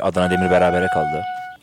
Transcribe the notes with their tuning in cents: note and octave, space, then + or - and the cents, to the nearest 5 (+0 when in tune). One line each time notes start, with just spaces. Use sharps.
F#5 -10